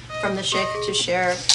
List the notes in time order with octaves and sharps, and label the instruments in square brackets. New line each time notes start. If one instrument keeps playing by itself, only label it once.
[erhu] D#5
[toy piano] G4 [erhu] D#5
[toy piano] G#4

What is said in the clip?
from the sheikh to share